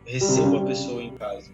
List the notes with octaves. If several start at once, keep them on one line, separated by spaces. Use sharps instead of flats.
G3
C3
G3
C#3
G3